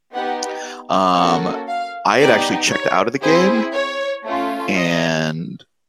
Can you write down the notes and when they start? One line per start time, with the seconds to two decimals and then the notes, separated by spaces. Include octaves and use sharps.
0.14 B3 D#4 G4 F#5
1.17 A#3 C#4 F#4 A4 F#5
1.68 F5
2.19 B3 D#4 G4 D5
2.71 C#5
3.22 C4 E4 G#4 C5
3.73 C#5
4.25 A3 C#4 F4
4.76 D#5